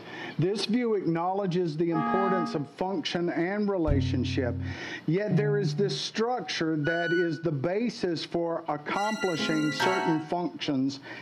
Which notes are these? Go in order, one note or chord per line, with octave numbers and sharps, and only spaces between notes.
A#3 G#4
F#2 C3
D3
F#6
F6 B6
A3 C4 G#4
E4 F#4 A5 A#5 G6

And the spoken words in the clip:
This view acknowledges the importance of function and relationship, yet there is this structure that is the basis for accomplishing certain functions